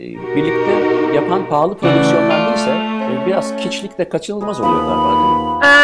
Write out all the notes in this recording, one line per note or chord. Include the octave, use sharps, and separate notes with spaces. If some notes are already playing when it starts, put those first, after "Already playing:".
B2 D#4 F#4 G4 A#4
C#3 E3 A3 F#4 D5
F4
C#4
G#4 B4 D#5
D#2 F3 B3 B5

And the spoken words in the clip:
birlikte yapan pahalı prodüksiyonlarda ise e, biraz kiçlik de kaçınılmaz oluyor galiba değil mi? Ee,